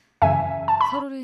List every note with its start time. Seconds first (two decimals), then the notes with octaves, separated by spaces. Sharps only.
0.22 F#2 C#3 E3 E5 G#5
0.68 A5
0.81 B5